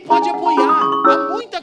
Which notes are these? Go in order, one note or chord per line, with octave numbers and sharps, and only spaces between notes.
C#4 E4 G#4 A#5
G#5
F#5
A#5
C#4 E4 G#4 B5
D#6
C#6
C#6
C#4 E4 G#4 C#5 E6